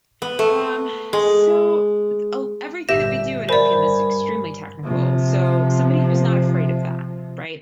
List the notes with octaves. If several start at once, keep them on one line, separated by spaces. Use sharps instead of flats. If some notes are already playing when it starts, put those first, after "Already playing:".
B3
A3
G#3
G1 A#2 G4 E5 G6 A#6
G2 A#4 C5 D5 G#5 B5
C3 F3